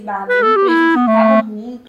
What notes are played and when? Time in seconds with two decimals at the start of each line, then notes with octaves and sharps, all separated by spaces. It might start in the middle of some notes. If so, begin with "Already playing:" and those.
0.29 B4
0.42 A4
0.56 G4
0.68 E4
0.96 B3
1.07 A3